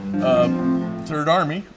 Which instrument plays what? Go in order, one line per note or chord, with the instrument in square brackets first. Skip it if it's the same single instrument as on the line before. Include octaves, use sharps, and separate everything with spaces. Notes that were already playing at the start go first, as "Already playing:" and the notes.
Already playing: [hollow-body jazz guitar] G2
[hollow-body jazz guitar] F3 [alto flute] D4
[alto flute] C4
[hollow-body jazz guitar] F3
[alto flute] C4
[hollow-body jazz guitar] A2
A2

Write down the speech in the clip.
uh, Third Army.